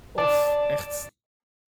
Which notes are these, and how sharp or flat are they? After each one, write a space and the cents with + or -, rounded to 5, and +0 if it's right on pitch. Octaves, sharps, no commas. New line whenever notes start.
D5 +0 A5 +0